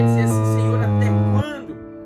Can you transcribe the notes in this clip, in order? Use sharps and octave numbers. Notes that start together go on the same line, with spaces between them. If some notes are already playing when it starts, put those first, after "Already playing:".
Already playing: A#2
A2
G#2